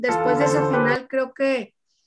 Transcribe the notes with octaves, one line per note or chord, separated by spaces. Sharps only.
E2 F4 A4
D3
E2 A4 C5
D3
G4 B4